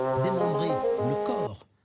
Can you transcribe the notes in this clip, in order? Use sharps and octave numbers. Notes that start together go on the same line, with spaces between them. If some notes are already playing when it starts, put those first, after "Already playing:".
Already playing: C3
G#3
G#3
C4
A#3
G#3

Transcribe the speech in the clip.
démembré le corps